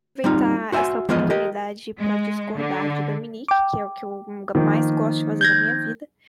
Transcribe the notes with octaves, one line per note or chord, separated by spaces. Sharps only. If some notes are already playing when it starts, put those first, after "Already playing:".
G3 C4 D#4 F4
F#4 C5 E5 F#5 G#5
E3 F3 G#3 B3 F4 D#5
G4 A#4 D#5
G#3
D3
G5 D6
D#3 F3 A#3
G6 G#6 A#6